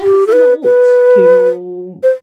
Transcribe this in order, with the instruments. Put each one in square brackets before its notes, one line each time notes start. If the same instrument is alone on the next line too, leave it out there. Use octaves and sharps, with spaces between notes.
[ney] G4
A4
B4
B4
C5